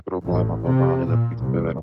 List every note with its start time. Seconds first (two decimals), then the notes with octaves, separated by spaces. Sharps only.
0.24 A1
0.65 C3
1.05 A#2
1.42 C2